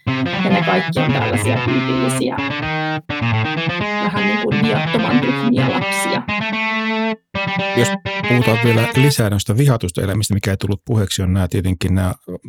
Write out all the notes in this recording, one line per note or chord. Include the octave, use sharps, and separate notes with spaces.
C3
F3
G3
F#3
F3
E3
D#3
C#3
A2
G#2
A2
B2
C3
C#3
D3
D#3
D3
A#2
A2
D#3
E3
F3
G#3
G#3
D3
D3
D#3
E3
F3
D3
C#3
C3
F#3
G3
G#3
A3
A3
G3
G3
G3
G3
G#3
A3
A#3
A3
A#3
A3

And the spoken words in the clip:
Ja ne kaikki on tällaisia tyypillisiä vähän niin kuin viattoman tuhmia lapsia. Jos puhutaan vielä lisää noista vihatusta elämistä, mikä ei tullut puheeksi, on nämä tietenkin nämä